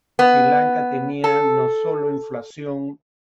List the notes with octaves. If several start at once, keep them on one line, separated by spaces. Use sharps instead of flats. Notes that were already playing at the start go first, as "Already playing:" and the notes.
B3
A4